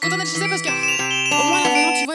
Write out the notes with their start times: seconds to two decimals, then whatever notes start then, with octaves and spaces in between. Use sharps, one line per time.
0.02 E3 B6
0.35 E3
0.45 D7
0.67 C3 E7
0.83 E7
0.88 F7
0.99 C3
1.11 G7
1.26 E7
1.31 D4 F7
1.53 E7
1.65 B3
1.75 D7